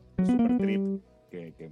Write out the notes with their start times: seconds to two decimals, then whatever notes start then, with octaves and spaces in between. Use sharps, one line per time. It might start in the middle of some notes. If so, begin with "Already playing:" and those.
0.19 F#3
0.29 B3
0.39 A#3
0.49 B3
0.59 G3